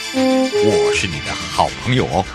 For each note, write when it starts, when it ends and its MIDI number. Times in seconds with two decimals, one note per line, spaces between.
0.15 0.44 60
0.53 0.92 68